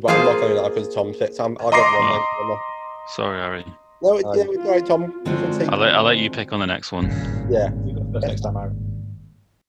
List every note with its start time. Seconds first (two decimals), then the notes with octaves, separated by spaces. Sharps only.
0.08 A#3 F4 G#4 C5 F5
1.72 D#5 A#5 C6 D6 A#6 C7
4.58 F4
5.25 D3 G#3 C4 F4 F#4 C5
7.03 G#1 G2 A#2 C#3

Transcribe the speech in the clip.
but I'm not going to now because Tom fits. I'm, I'll go one. Oh. then, more. Sorry, Harry. No, it, Oh, yeah, it's all right, Tom. You can take. I'll let, I'll let you pick on the next one. Yeah, You go first next time, Aaron.